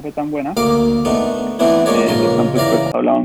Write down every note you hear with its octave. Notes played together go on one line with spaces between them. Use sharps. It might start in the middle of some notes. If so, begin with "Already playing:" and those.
D2 A#3 F5 D6
A3 B3 D4 D#4
E3 A3 B3 C4 D4 E4
G#3 A#3 F4 G#4 C#5 D5
A#1 G#2 C#3 F4 A#4 C6
C#3 E3 D5 F5 A#5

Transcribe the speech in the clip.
fue tan buena, eh, de pronto después hablamos